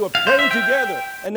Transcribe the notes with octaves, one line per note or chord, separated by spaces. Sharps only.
F5
C5
E5
G5